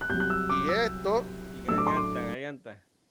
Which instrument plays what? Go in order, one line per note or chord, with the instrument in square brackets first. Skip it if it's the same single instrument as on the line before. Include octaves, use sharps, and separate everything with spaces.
[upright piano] F#6
C2 C3 F#3 G6
F#6
E6
D6
E6
A2 F#3 A3 D4 E6
D6
C6
D6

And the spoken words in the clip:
y esto. Y garganta, garganta.